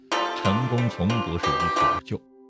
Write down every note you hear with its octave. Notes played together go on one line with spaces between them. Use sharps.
G3 F4 A4
D4 F4
G3
D4 F4
B2 G4
G4
A3 D4 F4 G4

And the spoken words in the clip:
成功从不是一蹴而就，